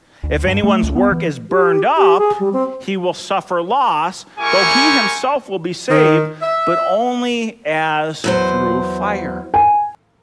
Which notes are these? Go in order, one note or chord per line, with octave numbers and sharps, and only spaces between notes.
D2
G2
A3
C#2
B3
E3
G4
G4
G#4
G3
C4
G#3 E4 G4 A#4 G#5 C#6
D#3
E5
E2 F#3 C5
G#5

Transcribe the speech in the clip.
If anyone's work is burned up, he will suffer loss, though he himself will be saved, but only as through fire.